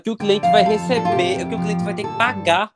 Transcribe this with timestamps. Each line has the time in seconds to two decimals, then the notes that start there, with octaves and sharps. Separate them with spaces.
0.20 D3 G5
0.43 F2 F5
0.65 F3 A4
0.90 A#2
0.97 A4
1.05 F4
1.12 C3 G4
1.35 F2
1.57 F3
1.80 A#2
2.04 D3 A4
2.25 G2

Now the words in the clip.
que o cliente vai receber, é o que o cliente vai ter que pagar